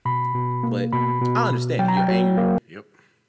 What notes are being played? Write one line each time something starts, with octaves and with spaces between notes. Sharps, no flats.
B2 B5
B2
A#3
B2 B5
B2
B2
F#3 G5
A#5
G5
F#3
A#3